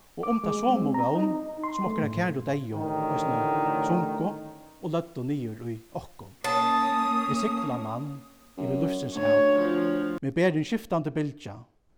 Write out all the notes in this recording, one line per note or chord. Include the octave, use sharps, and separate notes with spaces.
D6
G#3
C4
A#5
D#4
C6
A3
A2
A1 A2 D3 D#3
A#3 C#4 A5 D#6
F#2
D2 C#5
F3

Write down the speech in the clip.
og omta som og vann som okkar kære og deg og sånne sunko og løtt og nyer i okkon. Jeg sikla mann i vil luftsins hav, med ber en skiftande bildja,